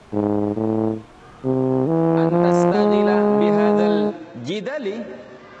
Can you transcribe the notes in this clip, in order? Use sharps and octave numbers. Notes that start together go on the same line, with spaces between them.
G#2
A2
C3
E3
F3
G#3